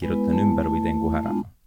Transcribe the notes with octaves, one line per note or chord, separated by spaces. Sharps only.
G#3 B3 E4 B4
A5
A3 E4 A5
G#3 B3 D4 F4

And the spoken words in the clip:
kirjutan ümber või teen kohe ära, noh.